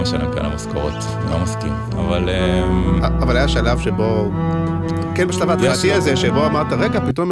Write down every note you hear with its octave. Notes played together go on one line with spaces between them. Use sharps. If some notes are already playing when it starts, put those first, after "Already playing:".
Already playing: A1 A2 B3
A3
B1 A2 G3
F#3
E3
G1 F#2 F#3
E3
E3
F#3
F#1 E2 C3
A3
B3